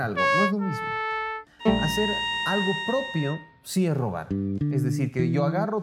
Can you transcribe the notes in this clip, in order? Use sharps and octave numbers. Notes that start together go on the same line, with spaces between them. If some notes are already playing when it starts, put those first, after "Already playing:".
C#5
A4
A#1 G3 A3 A#5
G2
D3
E3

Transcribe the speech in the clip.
algo no es lo mismo. Hacer algo propio sí es robar. Es decir, que yo agarro